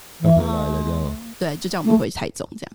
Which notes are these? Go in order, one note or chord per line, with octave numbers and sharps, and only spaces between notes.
E3
A3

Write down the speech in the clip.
要回来了。这样，哦、对，就叫我们回台中这样。